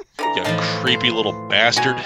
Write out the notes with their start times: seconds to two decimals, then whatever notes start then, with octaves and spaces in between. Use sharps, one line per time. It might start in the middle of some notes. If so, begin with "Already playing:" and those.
0.19 D3 E3 A#5
0.44 A2 E3 F3 D#4 F5 A5
0.87 A4 C5
1.77 B2 F#4 G#5